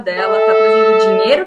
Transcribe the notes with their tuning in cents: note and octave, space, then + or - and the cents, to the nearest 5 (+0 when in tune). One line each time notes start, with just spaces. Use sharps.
A4 +0 E5 -20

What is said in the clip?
dela, tá trazendo dinheiro